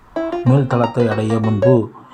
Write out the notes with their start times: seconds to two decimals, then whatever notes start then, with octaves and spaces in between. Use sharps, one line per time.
0.16 E4
0.32 F4
0.46 C4
0.71 C4
0.84 A#5
1.00 B4
1.11 F#4
1.30 A#3
1.44 F#4
1.62 C#5